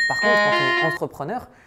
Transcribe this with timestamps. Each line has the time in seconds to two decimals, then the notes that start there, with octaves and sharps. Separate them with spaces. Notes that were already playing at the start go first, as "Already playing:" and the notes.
Already playing: A#6
0.22 G#3
0.52 F4